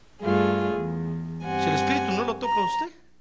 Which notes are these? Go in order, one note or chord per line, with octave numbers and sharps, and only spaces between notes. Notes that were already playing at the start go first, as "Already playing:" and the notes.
G2 G3 A3 F4 G#4
E2
G2 C4 G4 F#5 G#5
A#5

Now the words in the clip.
Si el Espíritu no lo toca a usted,